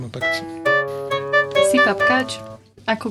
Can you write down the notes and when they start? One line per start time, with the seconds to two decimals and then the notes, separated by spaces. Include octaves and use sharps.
0.21 E3 E5
0.66 C#3 D5
1.11 C#3 C#5
1.33 D5
1.55 G3 C#5
1.78 D5
2.00 A2 D5